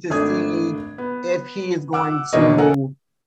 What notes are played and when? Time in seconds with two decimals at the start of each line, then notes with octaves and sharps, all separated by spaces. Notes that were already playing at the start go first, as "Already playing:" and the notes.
0.10 G#1 A3 D4 D#6 G#6
0.98 B3
1.93 F#5 D6 E6
2.33 E2 B2 A#3 D4 C#5 D#5
2.58 A4 A#4 F#5 G#5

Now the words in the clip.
to see if he is going to